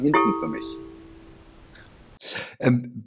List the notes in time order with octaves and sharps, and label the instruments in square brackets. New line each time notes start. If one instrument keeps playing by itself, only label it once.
[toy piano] E4 G4 A4 C#6